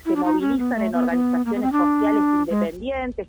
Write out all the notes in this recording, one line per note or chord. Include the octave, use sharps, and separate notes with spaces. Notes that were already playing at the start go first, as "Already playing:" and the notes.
E4
D4
D#4
C#4
B3
A3
B3
B3
A#3
B3
C4
D4
G#3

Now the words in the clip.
se movilizan en organizaciones sociales independientes,